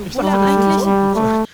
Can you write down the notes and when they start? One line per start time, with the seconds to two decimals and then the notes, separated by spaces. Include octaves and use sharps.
0.23 G3
0.85 G3
1.15 A3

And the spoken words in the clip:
Obwohl Ich dachte, er der Film eigentlich. soll gut sein.